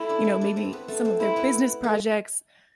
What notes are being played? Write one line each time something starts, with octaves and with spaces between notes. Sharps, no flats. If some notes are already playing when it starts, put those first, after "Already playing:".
Already playing: A3 E4 A4
D4 D5
D4 D5
D4 D5
C4 C5
B3 B4
A3 A4
C4 C5
C4 E4 C5
B3 B4
A3 A4